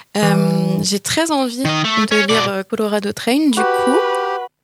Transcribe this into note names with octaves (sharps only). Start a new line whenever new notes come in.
E3
D#3 D#5
A3
C#4
B2 D5
F#4 G4 B4 B5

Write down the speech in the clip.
Euh, j'ai très envie de lire Colorado Train du coup,